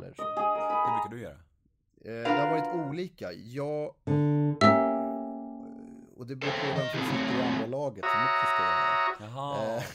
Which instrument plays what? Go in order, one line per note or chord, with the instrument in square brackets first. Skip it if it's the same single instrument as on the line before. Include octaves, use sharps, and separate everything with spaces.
[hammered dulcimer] D#5
G#4
A#4
B5
A#5
[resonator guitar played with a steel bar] D4 F4 F#4 A#4 B4 F5
[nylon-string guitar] D3
[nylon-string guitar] A#3 C#4 G4 [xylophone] E5 E6
[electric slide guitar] A4 C5 C#5 D#5 E5 G5
D#3 D#5
C3 C4 D#4 E4 F#4 G4
F#3 A3 C4 G4 C#5
[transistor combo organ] F#4 C#5 E5 A#5 D#6